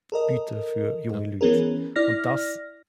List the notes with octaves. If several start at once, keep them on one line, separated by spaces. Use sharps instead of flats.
A4 A#4 D#5
E3 B3 C#4 G#4 A#4
E4 D5 F6 A#6